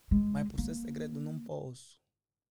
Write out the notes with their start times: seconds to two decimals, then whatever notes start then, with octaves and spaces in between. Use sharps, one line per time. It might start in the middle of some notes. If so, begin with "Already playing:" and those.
0.11 G#3
0.58 A#3